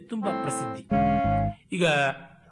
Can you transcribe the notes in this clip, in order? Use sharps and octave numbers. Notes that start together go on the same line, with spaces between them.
A2 C4
E1 D3 G#3 C#4 F5
G#1 G#2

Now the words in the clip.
ತುಂಬ ಪ್ರಸಿದ್ಧಿ. ಈಗ